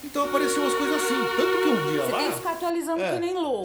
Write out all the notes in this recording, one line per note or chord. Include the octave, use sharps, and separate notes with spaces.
F#4 A#4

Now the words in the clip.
Então apareciam umas coisas assim. Tanto que um dia Você lá. tem que ficar atualizando É, que nem louco.